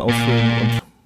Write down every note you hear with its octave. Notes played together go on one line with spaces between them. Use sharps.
A#2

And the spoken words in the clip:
ausfüllen und